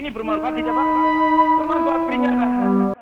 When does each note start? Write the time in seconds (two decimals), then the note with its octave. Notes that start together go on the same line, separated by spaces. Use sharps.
0.21 D#4
0.64 B5
1.66 E4
2.09 B3
2.57 G3